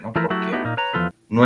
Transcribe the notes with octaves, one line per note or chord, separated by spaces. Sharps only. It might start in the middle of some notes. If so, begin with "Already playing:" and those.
E3 F3 A3 E4 A#4
F#3 A3 E4 F#4 G4
A3 B3 D#4 E4 F#4 G4
A#2 A#3 D#4
B4 C#5 A#5
E2 F3 F4 A4 B4